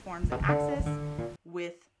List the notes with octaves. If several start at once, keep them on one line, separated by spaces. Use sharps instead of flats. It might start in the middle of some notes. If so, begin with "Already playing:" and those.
A#2
B2
C#3
D3
E3
D3
A#2